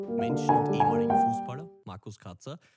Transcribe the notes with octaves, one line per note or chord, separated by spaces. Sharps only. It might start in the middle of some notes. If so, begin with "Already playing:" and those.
Already playing: G3
A#3
F5
D3
D3 G#5
G3
G#5
A#3
G3 G5